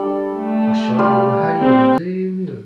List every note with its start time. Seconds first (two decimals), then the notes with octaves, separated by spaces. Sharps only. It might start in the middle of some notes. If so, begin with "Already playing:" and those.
Already playing: G3 D4 A4 D5
0.35 A3
0.99 G3 F4 D5 F5
1.60 C4